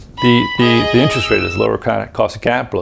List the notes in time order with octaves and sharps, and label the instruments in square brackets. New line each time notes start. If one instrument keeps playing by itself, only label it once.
[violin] B5
G#4 D#5
E6